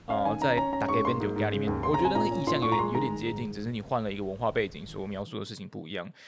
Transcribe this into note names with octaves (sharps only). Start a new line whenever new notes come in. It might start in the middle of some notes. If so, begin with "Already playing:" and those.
C#4 F5
D#3 G#5
C#4 A#5
C#4 A#5
C#4 A#5
G#2 C#6
A#3 C6
G#2
G#2
C#3
D#2
C#3 C6
C4 A#5
G#5
A#2 A#5
C#4
A#2 C6
A#2 C#6
A#5
G#3 C6
D#3 A#5
D#3
G#2